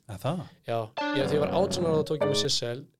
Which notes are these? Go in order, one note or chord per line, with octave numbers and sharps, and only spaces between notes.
D4 C#5 D5 A5
C2 F#2 B4
C#5
G#2 D5